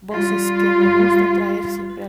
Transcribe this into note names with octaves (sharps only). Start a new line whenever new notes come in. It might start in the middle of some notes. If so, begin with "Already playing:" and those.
G3 F4